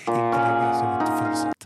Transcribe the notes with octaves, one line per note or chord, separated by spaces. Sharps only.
A#2
C#4
G#4
F#5
D#4
F5